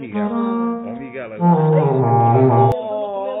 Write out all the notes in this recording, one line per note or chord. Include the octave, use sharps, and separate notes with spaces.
G#3
A#3
F3
D#3
D#3
C#3
C3
A#2
C3
A#2